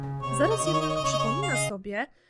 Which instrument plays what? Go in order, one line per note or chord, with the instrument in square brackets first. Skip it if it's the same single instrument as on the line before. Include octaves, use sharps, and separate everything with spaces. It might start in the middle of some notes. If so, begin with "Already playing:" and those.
Already playing: [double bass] C#3
[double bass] C3 [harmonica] C#5
[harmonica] C#5
D#5
C#5
[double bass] D#3 [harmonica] D#5
[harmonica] C#5
D#5
C#5
D#5
[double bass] C#3 [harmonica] C#5
[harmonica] D#5
C#5
F5
D#5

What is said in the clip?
Zaraz jednak przypomina sobie,